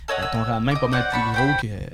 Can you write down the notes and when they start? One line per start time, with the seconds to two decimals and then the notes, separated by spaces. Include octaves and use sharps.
0.08 A4 C#5 D#5 F#5
0.22 E6
0.71 D#5 D6
0.92 C5 D5 F#5
1.12 A5 B5 C#6
1.34 C5 G5 B5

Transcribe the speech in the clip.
ben, ton rendement est pas mal plus gros que,